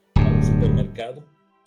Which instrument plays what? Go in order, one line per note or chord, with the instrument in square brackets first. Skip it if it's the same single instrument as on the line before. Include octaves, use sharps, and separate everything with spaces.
[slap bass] D1 G2